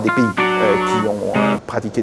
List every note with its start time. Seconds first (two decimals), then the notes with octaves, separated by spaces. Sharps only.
0.09 F4
0.38 F#3 D4 D5
1.35 G#2 C3 G#3